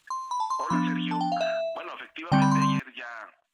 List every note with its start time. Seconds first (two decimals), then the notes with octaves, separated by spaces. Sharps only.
0.10 C6
0.31 B5
0.40 A5
0.50 C6
0.61 C6
0.70 F3 B3 D4 B5
1.11 A5
1.21 G5
1.32 F5
1.41 E5
2.32 D3 G3 C4 G5
2.42 B5
2.51 C6
2.62 C6